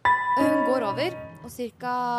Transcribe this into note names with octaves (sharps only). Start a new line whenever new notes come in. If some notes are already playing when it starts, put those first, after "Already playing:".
B5 A6
C#4 D#4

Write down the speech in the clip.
Hun går over, og cirka